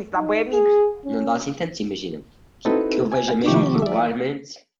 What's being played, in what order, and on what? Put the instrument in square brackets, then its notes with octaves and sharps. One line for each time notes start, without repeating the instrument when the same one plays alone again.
[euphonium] D#4
G#4
C#4
[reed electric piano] C4 D#4 E4 F#4 A4 B4
G#5
C3 D#3 F3 G4 C#6 D6
D5 E5